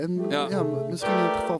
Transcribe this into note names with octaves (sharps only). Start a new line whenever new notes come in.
G3 A3 G4
C3 G#4 A4
A3 F4 G4 A#4 B4 D5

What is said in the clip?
En Ja. misschien in het geval